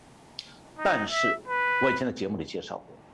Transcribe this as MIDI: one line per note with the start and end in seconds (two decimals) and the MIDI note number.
0.78 1.04 63
1.10 1.33 76
1.48 1.98 71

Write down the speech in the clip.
但是我以前在节目里介绍过，